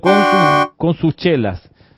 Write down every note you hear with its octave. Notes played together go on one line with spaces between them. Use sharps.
D4 F#4 G5 C6 C#6